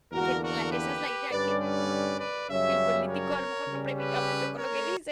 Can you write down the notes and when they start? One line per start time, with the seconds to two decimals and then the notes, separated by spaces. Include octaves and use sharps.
0.12 E2 D3 A#3 F#4 A#4
0.41 F#4 A#4
0.71 G4 B4
1.30 G2 D3 G3 C#4 B4 D5
1.60 B4 D5
2.19 B4 D5
2.48 F#2 C#3 G3 C#5 E5
3.08 A#4 C#5
3.67 C#3 G3 C#4
3.97 G4 B4
4.56 A#4 C#5